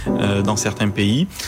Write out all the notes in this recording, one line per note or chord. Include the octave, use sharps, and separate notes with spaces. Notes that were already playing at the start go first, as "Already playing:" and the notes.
C#2 B2 G3 B3 D4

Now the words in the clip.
dans certains pays.